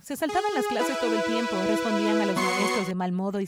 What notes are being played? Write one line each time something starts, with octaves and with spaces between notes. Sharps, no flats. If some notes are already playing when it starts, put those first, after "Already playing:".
G#4
E4 B4
F#3 B3 C6 C#6 C7 C#7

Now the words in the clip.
Se saltaban las clases todo el tiempo, respondían a los maestros de mal modo y